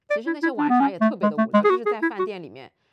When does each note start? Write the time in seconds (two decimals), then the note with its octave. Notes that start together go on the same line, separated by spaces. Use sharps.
0.10 D5
0.27 E4
0.42 E4
0.58 D4
0.69 B3
0.80 C#4
1.01 A3
1.23 G#3
1.38 A3
1.54 G#3
1.64 G#4
1.70 F#4
1.86 G#4
2.02 E4
2.19 F#4